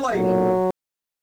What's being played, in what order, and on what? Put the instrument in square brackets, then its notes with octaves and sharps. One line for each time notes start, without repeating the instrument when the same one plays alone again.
[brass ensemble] B1 A#2 F#3